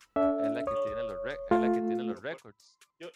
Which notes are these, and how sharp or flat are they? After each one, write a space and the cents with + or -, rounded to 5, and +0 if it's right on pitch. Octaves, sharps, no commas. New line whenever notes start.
D4 -45 A4 +0 E5 +0
C#5 +0 D#6 -25
A3 +0 F4 +15